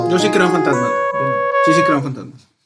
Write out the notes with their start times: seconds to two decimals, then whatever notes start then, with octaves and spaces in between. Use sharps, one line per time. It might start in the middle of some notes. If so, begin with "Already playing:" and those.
Already playing: F4 F#4 G#4
0.20 D#4
0.46 F#4
0.73 B4 C#5
1.13 C#5
1.52 C#5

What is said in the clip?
güey. Yo sí creo en fantasmas, güey. Yo no. Sí, sí creo en fantasmas.